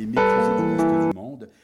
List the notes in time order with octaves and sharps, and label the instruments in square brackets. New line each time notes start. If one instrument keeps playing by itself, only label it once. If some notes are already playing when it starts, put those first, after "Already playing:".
[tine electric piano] G3 [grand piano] A4 B4
[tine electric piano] A#3
E3
E3